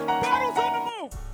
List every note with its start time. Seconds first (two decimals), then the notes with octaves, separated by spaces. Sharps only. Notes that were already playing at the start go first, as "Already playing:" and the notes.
Already playing: D#3 A#3 C#4
0.08 F#5 A#5
0.32 G#5 B5
0.56 F#5 A#5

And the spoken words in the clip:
Bottles on the move.